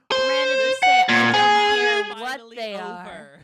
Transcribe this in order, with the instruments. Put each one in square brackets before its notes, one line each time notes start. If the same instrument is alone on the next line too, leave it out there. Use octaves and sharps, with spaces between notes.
[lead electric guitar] C5
F#5
A#2
G#4